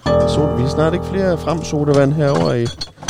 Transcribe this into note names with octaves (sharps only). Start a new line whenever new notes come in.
E1 D5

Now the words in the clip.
En soda. Vi har snart ikke flere frem sodavand herover i,